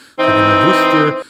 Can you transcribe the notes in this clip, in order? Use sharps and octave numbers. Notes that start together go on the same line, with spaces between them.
E3 C4 D#4 E4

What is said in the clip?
vor dem er wusste,